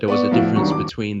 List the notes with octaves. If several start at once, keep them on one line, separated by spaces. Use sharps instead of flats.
B3 D5 C#6
A2 F3 E4 F#4
D#1 D#3 F#3 D4 C#6
D6